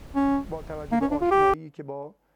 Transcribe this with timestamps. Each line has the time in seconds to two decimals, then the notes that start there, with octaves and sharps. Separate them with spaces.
0.15 C#4
0.92 A#3
1.01 C#4
1.11 D4
1.21 F4
1.31 G4